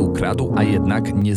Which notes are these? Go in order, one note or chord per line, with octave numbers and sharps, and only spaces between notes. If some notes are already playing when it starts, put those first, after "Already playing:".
Already playing: F2 C#3 F3 A#3
A#2 G#3 C#4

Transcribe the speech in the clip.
ukradł, a jednak nie